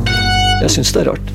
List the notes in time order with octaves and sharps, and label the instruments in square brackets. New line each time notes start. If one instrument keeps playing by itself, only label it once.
[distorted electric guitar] F#5